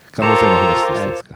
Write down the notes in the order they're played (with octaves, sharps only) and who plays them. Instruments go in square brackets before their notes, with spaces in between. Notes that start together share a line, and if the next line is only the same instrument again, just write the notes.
[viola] F4 A#4 [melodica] G4 A4 A#5 [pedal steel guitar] C5 C#5 A5